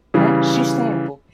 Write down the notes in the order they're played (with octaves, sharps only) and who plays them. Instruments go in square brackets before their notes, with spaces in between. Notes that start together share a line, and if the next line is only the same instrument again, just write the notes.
[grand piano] C#3 E3 G3